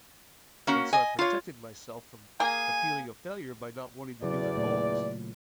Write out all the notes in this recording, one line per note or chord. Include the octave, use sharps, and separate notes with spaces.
A#3 C#4 F#4
D#5 G#5
F4 C#5
A#3 G#4 G#5
E2 C#3 F#3 E4 D5
A#2 A3